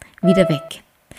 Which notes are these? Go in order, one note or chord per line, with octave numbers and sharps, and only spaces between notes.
E5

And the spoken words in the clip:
wieder weg.